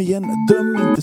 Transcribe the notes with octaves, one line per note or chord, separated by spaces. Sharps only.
A3
F#4 A4
G#3 A3 B3 D#4 G#4 C#5